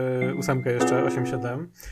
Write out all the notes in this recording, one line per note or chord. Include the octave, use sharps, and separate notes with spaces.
F#3 C7
C4 E4 F4 G#4 B4 F#5